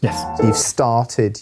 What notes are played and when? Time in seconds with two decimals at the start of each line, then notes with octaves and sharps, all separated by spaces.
0.07 D#2 A5
0.23 F#5
0.39 D#3 A4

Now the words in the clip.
Yes. So you've started.